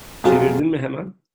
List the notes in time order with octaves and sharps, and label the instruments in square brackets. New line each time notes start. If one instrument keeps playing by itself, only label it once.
[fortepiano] F2 C3 F#3 F4 G#4